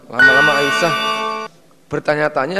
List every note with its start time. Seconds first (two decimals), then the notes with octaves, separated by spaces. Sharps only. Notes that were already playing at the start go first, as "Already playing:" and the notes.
0.19 A3 D6 F#6 A#6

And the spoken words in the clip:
Lama-lama Aisyah bertanya-tanya